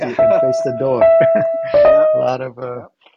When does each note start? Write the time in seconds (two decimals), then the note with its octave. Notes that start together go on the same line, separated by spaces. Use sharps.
0.19 E5
1.01 E5
1.74 D5
1.85 D#5